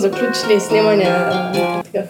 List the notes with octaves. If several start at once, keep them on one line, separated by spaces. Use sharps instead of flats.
F#4 C5
A#4
E3 D#4 A#5
G4 F5 G#5
F5 G5 G#5
F3 D5 G#5 B5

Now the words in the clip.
zaključili snemanje uh, kratkega